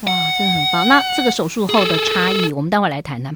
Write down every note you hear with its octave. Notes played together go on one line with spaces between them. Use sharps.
F#5
G#4 A4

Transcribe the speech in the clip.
哇，真的很棒。那这个手术后的差异，我们待会来谈谈。